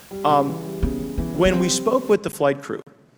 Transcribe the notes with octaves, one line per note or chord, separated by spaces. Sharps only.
G3
C#3
E3
G3
C#3 B3
C#3
E3 B3
G3
B3
G3 C4
G4
G3